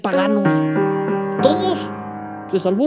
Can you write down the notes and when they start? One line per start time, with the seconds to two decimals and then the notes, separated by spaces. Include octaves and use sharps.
0.13 C#4
0.45 D#3
0.76 G3
1.08 G3
1.39 G#2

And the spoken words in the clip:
paganos. Todos. Se salvó